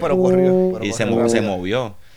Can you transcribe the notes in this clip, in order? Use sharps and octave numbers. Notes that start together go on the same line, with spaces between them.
F#3
A#2